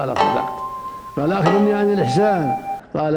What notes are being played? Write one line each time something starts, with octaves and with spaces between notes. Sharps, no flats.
F#3 G3 A4 C6
G5
G#3 C#4
G5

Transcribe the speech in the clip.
قال صدقت. قال أخبرني عن الإحسان. قال